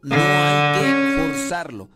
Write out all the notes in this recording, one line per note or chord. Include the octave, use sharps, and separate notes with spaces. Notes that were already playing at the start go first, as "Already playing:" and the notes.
D3
C#4